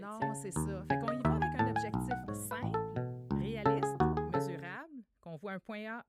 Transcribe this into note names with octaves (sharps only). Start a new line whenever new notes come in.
C#3 A5
D#2
C#3 G#5
D#5
D#2 E5
G#5
A2 A5
G#5
B1
F#5
G#2 C#5
B4
A1
A4
B2
C#2
C#3 A4
G#4
D#2 F#4
G#4
C#3 A4